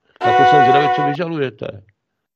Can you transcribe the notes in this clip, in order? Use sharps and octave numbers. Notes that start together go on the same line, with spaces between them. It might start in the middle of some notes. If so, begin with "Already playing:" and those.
F#4 B4